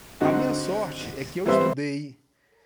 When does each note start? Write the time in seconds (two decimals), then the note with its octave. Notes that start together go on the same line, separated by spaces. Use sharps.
0.21 D3 C4 D#4 F#4
1.46 E3 G3 B3 C4 C5 E5